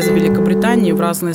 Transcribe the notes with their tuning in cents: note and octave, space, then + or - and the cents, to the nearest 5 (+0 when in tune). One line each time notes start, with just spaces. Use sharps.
G3 +0 F#4 -15 A4 +0